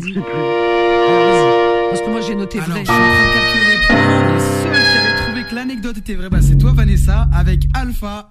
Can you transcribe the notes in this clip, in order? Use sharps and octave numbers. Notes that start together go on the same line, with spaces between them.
F4 A#4 D5
A#2 D#5 A5 D6
G2 C3
G#5
F#1 C#2